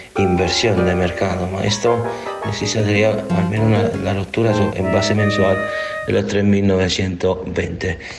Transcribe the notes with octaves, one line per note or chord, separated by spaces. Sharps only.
G4 A4 F5 G5
C#4 F4 B4
G4 A#4 D5 D#5 G5 G#5
C#5 A#5 B5
F4 A4 C5 C#5 F5 C6
G4 A#4 B4 E5 G#5
G4 D5 D#5 A5 B5 E6
G#4 A#4 E5 G#5 A5 C#6
D4 G#4
D#4
C4
F3
D2
A#3
C#4
G#2 C5 G5 A5
G#2 D5 E5 A#5
D5 D#5 D#6